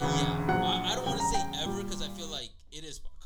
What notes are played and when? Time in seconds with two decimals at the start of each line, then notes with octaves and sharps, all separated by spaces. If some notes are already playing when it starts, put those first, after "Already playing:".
Already playing: E1 D2 C#3 E3 F#5
0.48 A#1 A#2 F#3 F#5
1.06 E2 C#3 G3 G5
1.20 A#5
1.34 G5
1.65 A#2 G3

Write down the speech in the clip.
yeah, I, I don't want to say ever because I feel like it is